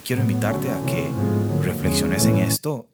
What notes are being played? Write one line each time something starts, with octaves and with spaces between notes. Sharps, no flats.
A2 F#3 B3
D3 F#3 A3 C#4
C3 E3 A3 C#4
G#2 F3 G#3 B3
D3 F#3 A#3
E2 C#3 F3 G#3
A2 E3 A3 C#4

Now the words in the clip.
quiero invitarte a que reflexiones en esto